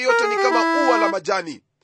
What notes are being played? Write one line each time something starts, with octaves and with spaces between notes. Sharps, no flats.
A#4
G#4
G4
E4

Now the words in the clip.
yote ni kama ua la majani